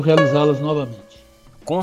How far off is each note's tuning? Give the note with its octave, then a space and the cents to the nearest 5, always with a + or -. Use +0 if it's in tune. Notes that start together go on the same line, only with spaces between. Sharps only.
C#5 +5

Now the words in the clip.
realizá-las novamente com